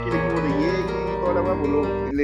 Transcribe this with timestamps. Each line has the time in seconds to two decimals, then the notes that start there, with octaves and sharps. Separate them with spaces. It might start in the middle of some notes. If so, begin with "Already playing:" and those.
Already playing: A#2 A#3 E5
0.11 E2 C#5
0.30 E2
0.36 B4
0.49 G3
0.62 C#5
0.68 B2
0.87 A#3 A#4
1.07 G3
1.25 G2
1.45 A#3
1.64 A#3
1.83 G3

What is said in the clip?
que el equipo te llegue y toda la weá, pues lo- le